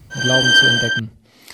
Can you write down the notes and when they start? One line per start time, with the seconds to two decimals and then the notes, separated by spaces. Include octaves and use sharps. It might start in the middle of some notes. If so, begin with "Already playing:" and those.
0.16 G6